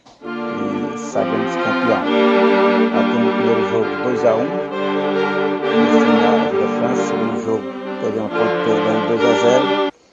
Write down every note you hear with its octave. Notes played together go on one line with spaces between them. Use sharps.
D3 A#3 D4 F4
F3 C4 G4
F4
G3 A#3 D4
G3 A#3 D4 F4
G4
D3 G3 D4 F4
D5
D3 G3 D4 C5
A#4
D3 A#3 D4 G4
A#4
D3 G3 A#3 G4
F4
G3 C4
D4
D3 F3 D4 F4
G3 D4 A#4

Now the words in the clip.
e sagramos campeão. Batemos o primeiro jogo 2 a 1 vencendo a Vila França. Segundo jogo, pegamos a Ponte Pedro ganhando 2 a 0